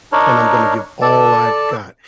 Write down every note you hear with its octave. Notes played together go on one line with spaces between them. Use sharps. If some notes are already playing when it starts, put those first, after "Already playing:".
D4 D#4 A#4 C#5
A4 D5 A5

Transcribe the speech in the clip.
And I'm going to give all I've got.